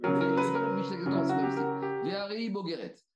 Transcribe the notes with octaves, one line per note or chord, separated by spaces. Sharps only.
C#3 F#3 A#4
A#4
B4
A#4
C#3 F#3
E4
F#4
G4
A#4
G4